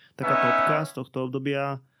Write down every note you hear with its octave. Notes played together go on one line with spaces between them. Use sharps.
B3 C#4 D#4 E5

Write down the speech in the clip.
Taká topka z tohto obdobia